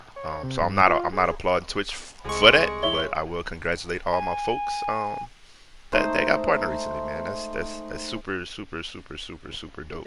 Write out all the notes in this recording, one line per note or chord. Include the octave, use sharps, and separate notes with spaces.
C#5
C3
G2
F4
G#4
C2 G#3 C#6
E4 C#5 G7
G#5
G#3 A3 D#4 C5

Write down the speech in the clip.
Um. So I'm not a, I'm not applauding Twitch f- for that, but I will congratulate all my folks. Um. That they got partner recently, man. That's that's that's super super super super super dope.